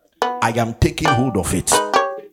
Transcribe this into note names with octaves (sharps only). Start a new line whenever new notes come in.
B3
D4 G4
G#3 D#4 B4
G4 C#5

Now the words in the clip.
I am taking hold of it